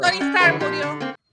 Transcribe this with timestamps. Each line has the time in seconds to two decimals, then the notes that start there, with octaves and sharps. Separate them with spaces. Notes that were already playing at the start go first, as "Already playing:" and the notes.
0.05 F#3 G3
0.20 C#4 D5 G5
0.40 D3 D#3 F#3 G#4 B4
0.60 A#2 F3 G4
0.82 D3
1.00 A#3 C4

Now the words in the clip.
Tony Stark murió.